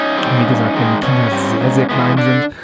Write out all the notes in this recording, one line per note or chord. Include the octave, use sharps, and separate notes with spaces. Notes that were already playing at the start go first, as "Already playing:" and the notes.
Already playing: C#4 D#4
D#3 G3 C4
G2
D#3 G#3
B2 C#4
G3 C4
G#2
E3 G#3 B3
D3 D4